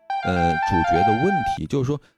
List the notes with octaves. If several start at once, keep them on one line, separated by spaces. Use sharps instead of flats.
G5
F5
G5
G5
A5
G5
F5
G5